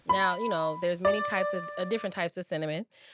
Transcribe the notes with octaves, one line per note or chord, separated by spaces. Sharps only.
B5
D5